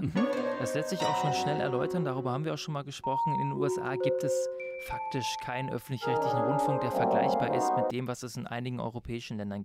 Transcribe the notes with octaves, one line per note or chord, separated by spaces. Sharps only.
B3 D4 C#5
D#4 C5
F#3 C4 F#4 A#5 B5 A#6
G2
A#5
F#4
C5
D7
A5
D#3 G#4 A#4 G#5 F6
C#4 D4 G#4
C5
F#3 G3 A3 A#3 C4 C#4
F5
B3 D#4 F#4 C5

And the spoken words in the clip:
Mhm. Das lässt sich auch schon schnell erläutern, darüber haben wir auch schon mal gesprochen. In den USA gibt es faktisch keinen öffentlich-rechtlichen Rundfunk, der vergleichbar ist mit dem, was es in einigen europäischen Ländern